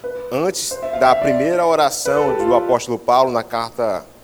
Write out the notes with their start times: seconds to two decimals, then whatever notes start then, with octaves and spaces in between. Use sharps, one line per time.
0.04 B4
0.71 C5
0.82 E5
0.93 F5
1.04 E5
1.22 D5
2.05 B4
2.17 A4
2.28 G4
2.39 F4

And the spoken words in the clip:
antes da primeira oração do apóstolo Paulo na carta